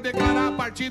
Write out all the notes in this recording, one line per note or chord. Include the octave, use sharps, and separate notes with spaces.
D4 G4 C5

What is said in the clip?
declarar a partir